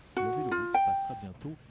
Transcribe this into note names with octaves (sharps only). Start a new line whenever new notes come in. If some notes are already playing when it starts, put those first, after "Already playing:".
F#4
F4
G5